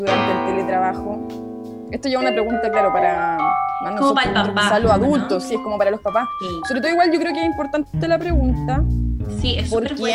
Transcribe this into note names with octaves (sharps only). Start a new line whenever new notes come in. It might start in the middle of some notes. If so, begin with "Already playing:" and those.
A2 B3 G4 A#5 C6
F#4 D#5 C7 F7
A4 F5 F#6
D5 E5 G5 B5 D#6 C7
F#4 D5 D#5 F5 G5
G#5 F6
F#5 G5 C#6 D6 E6 C#7
G#2 G3
E1 F#2 G3
C4
C6
D6
G#6
F4
G#5
D#3
B1
D3
A#1
G#2
E1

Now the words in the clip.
durante el teletrabajo? Esto ya es una pregunta, claro, para, como para el papá, los adultos, sí, es como para los papás. Sobre todo igual yo creo que es importante la pregunta. Sí, es Porque